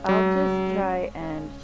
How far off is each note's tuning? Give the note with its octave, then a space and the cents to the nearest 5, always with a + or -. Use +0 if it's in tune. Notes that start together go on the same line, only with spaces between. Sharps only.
F#3 +35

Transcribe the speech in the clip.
I'll just try and